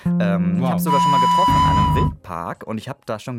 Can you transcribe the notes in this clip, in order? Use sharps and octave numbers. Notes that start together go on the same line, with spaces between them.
F3
B5
G1 D#2 C#4